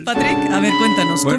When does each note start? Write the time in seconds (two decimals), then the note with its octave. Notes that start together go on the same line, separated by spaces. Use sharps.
0.14 C#3 G#3 D4 F#4 A4 A5
0.67 B5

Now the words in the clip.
Patrick. A ver, cuéntanos, Bueno.